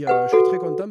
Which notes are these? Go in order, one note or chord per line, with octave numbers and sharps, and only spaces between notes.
G4 B4 F#5
F#4 A4